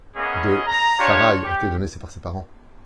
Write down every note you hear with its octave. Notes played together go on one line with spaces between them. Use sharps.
A#3 B3 C#4 E4 G#4 D#5
A#5
D4 F4 G4 C#5
G4